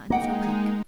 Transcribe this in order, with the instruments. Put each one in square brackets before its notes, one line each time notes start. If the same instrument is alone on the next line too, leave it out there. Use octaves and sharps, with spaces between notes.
[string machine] G#3 D#4 [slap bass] A#3 [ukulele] D#5 F#5 G5